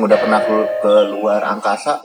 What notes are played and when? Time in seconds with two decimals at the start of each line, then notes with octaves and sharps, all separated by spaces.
0.11 C5 D5 D#5 F5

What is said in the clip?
udah pernah ke, ke luar angkasa